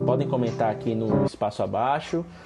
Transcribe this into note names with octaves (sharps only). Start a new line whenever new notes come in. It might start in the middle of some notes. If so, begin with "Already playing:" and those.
Already playing: C3 E3 G3
C#3 G3